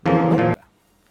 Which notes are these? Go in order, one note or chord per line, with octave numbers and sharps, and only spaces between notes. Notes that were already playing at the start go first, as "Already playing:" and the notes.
F2 C#3 E3 F3 A#3
A#2 F3